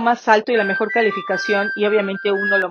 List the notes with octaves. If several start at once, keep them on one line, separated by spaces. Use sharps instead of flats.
G6
B6
D6
G6
F6
G6
G#6